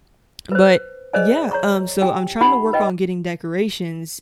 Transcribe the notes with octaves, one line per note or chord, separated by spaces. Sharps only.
B4 C5
G#4 B4 C5 D5 D#5 G#5
C#5 A#5 C#6
G4 G5 G#5
D#4 G4 F#5 B5 C#6
B4 D#5 G5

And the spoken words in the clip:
but yeah um so i'm trying to work on getting decorations.